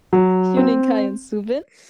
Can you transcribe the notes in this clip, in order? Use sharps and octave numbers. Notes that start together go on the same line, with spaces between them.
F#3
C4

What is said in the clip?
Hyunin Kai und Subin.